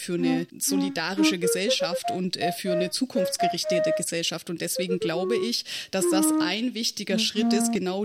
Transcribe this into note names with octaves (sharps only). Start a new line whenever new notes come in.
C4
C#4
D#4
A#4
C5
C#5
C5
F5
F5
D#5
C#5
F5
D#5
C5
A#4
A4
F#4
F4
D#4
A3
A#3